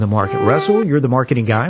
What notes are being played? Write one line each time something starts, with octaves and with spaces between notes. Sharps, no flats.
G4